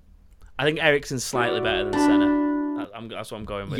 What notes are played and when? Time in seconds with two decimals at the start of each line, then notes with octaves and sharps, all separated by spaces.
1.33 E4 F#4 D5
1.93 D4 A5 B5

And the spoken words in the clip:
I think Ericsson's slightly better than Senna. That, I'm, that's what I'm going with.